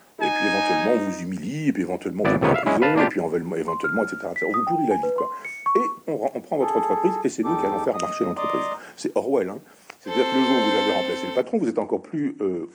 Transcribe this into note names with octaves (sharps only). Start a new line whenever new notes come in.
D#4 G#5
G#1 B3 E4 D5
C#2 C3 D#3 B3 C#5
E5 F5
G#3 C#4 E4
B4 F5 A5
A#3 D4 F4 G4
C6
F6
B6
D#6
G5
G#5
B4
C6
C#7
C#6
G#4 A4
E2 G#3 D#4 G4 A4 D6
D#5 D#6
D5 D#5 A#5 C6 D6 D#6
C4 A4 C5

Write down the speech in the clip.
Et puis éventuellement on vous humilie, et puis éventuellement on vous met en prison, et puis éventuellement, etc. On vous pourrit la vie, quoi. Et on, on prend votre entreprise, et c'est nous qui allons faire marcher l'entreprise. C'est Orwell, hein. C'est-à-dire que le jour où vous avez remplacé le patron, vous êtes encore plus euh,